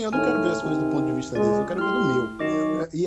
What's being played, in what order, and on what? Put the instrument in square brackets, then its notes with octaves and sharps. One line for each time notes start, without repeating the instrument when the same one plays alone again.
[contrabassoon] D#2 [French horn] A2 [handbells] G#5 F6
[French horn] C3 [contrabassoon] D#3
[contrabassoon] C#2 [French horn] G#3 [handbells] D5
[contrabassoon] A2 [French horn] G4 [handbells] C6 F6
[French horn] F#2 [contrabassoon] D#3 [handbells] F#4 D#5 D6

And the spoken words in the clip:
eu não quero ver as coisas do ponto de vista deles, eu quero ver do meu. E